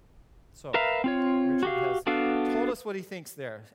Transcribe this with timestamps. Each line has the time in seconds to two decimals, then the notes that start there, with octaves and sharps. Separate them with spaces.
0.74 A#4 B4 E5 F5 A#5
1.04 C4 F4 C#5
1.63 F#4 G4 F5
2.07 B3 D4 F#4 A4 F5